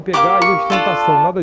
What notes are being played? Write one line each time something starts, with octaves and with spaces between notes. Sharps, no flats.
A#3 D4 G4 D6
C#6
D4 F4 A4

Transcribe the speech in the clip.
pegar e ostentação, nada